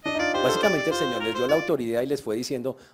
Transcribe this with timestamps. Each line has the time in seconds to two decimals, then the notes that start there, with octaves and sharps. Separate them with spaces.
0.05 D4 D#5
0.15 D#4
0.19 F4 D5
0.34 G4 C5
0.49 A4
0.56 C5
0.63 G4 D5
0.77 D5
0.91 F4 C5
1.20 A#4
1.35 C5
1.49 F4 D5